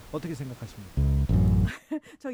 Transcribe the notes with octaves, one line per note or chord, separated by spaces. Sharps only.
C#2
A1 F#2